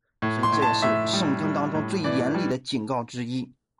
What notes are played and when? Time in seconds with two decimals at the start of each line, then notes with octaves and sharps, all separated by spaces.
0.22 A2
0.43 C6
0.52 A2
0.62 A5
0.82 A2 E5
1.13 G3
1.43 G3
1.74 A2
2.04 E3 D5
2.34 G3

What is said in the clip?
所以这也是圣经当中最严厉的警告之一，